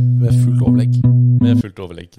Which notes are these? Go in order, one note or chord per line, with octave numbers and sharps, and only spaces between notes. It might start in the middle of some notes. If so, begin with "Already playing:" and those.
Already playing: B2
B2
B2 B3
B2 B3
A2 B3